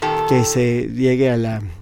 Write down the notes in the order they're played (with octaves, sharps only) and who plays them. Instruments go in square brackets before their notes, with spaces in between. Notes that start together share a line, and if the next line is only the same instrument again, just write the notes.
[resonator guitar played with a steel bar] A#2 D#3 G4 A4